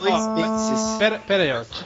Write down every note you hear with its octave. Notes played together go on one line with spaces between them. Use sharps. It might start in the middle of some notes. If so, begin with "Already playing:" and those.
A3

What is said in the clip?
dois Ó, pe- meses. Pera, pera aí, ó.